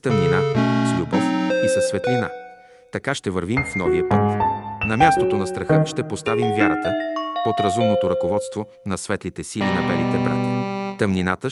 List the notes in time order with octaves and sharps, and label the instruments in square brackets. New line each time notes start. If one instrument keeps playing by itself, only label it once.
[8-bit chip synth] C#3 A4
B2 A3 C#4
F#3 C4 D#4
C5
B4 F#5
[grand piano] C7
F#4
G#2
A5
E7
G5
F#3
D#3
[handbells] G#4
F#5
D#4
E5
A#6
C#6
F5
F5
C5
[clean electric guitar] B2 D5 A#5 [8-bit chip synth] G3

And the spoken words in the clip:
тъмнина, с любов и със светлина. Така ще вървим в новия път. На мястото на страха ще поставим вярата, под разумното ръководство на светлите сили на белите братя. Тъмнината